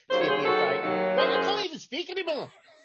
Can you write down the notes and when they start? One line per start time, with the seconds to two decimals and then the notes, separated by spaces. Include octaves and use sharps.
0.10 D#2 C#3 F#3 C5
0.19 C#5
0.28 G#4 C5
0.45 D#2 D#3 F#3 F#4 A4
0.81 D#2 D#3 F#3
1.17 F#2 G#4 C5
1.20 E3
1.35 G#4 C5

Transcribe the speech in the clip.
She'd be a frightened. But I can't even speak anymore.